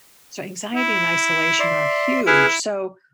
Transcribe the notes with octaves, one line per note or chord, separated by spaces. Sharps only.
E4
D5 E5 C6
E4 G#4 B4 F6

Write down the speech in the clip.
So, anxiety and isolation are huge. So,